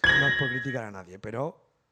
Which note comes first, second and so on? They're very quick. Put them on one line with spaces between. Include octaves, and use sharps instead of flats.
G#6 F#7 A#6